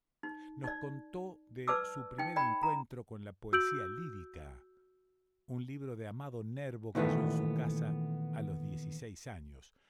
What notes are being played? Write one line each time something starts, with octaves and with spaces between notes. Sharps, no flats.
D#4
D#4 D5
B4 D5 A5 D6 E6
D#4 G5
D5 G5 B5
A#5
F#4 E6 G6 D7 F#7
A#2 D#3 E3 A3 B3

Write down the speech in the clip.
nos contó de su primer encuentro con la poesía lírica, un libro de Amado Nervo que halló en su casa a los 16 años.